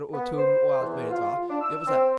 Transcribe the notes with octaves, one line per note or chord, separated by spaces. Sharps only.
B3
C5
E2
F4
D4
E6
C4